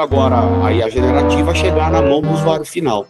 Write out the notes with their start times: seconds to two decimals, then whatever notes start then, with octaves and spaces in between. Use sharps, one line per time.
0.11 F#2 A#3 C4
0.97 E2 B3 D4
1.54 D#3 D#4
1.90 F#3 A4 C#5
2.23 G2 D#3 G3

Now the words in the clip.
agora a IA generativa chegar na mão do usuário final.